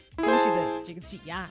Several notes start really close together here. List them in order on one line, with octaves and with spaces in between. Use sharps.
E4 G#4 C5 A5